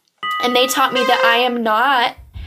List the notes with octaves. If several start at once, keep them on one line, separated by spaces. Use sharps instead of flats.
D#6 B6 F#7
C5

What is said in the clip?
And they taught me that I am not